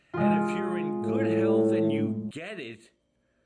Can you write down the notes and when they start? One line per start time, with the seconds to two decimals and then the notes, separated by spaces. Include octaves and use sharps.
0.13 G#3 F4
1.03 A2